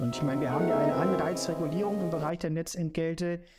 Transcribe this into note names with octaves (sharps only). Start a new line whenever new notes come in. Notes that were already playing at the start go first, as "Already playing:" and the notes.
Already playing: E5
E2 D#3 F#3 C4 D#4
E2 D#3 A3 D#4 F#5
F#5
E5
D#5
F#2 E3 C4 E5
C#5
C#3 E3 C4 E4 D#5
D#2 C#3 G#3
D#3 F#3 A3 C#4